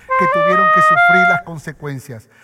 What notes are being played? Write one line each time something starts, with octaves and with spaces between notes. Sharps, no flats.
C5
D5
D#5
F5